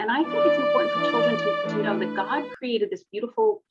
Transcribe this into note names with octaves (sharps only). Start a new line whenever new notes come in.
E3 B3 D4 D5
E3 D4
E3 A3 D4 B4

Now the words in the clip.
And I think it's important for children to, to know that God created this beautiful